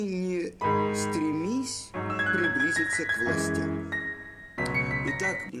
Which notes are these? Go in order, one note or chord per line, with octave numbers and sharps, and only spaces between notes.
G#2 D#3 G#3 B5
G#2 F#3
E6
G#6
F#6
G#6
G#6
A#6
B6
G#6
F#2 E3 G#3
A#6
C#2 B2 F#3 B6
C#7
B6
A#6
B6